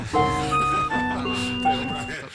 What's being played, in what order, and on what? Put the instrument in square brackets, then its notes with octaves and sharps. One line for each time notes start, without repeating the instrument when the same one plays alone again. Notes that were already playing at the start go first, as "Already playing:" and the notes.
[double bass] C2 C#3 [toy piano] D#4 A#4 F#5 [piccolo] C6
[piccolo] D#6
[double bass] F#2 B3 [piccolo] A5
[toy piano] G4 [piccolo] F7
[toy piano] G5